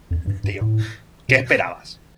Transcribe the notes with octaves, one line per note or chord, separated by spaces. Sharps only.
F2
G2
G2
A2
B2